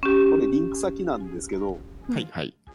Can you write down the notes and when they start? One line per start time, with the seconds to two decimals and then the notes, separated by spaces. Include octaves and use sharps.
0.03 C#4 G4